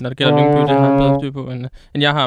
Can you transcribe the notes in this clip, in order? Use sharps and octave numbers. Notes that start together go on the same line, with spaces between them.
D3
C#3